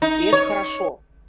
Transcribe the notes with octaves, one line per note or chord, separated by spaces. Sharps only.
D#4
C#5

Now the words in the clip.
и это хорошо.